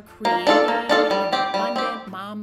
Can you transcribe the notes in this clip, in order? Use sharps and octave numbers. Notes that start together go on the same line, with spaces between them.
A#3
D4 F4 A4
A#3
D4 F4 A4
G3
C4 G4
G3
C4 G4